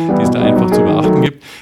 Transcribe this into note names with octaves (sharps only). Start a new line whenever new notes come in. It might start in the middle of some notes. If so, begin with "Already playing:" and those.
Already playing: E3
G3 B3 E4
B2
G3 B3 D#4
F#3
A#3 D#4 G#4
D#3
F#3 A3